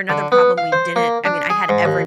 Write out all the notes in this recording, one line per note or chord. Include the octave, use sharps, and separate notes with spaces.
D3
B3
F5
C5
A#3
D4
G#4
G#2
D#2